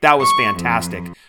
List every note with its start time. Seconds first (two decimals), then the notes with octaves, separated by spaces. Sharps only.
0.18 C#6
0.55 F2